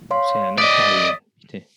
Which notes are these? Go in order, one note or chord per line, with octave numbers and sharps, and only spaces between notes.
C#5 F5 C6
D5 D#5 D#6 A6 B6